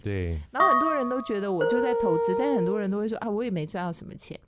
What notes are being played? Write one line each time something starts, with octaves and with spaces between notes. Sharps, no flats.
E5 C#6 D#6
A#4 C5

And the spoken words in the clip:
对然后很多人都觉得我就在投资，但是很多人都会说啊，我也没赚到什么钱。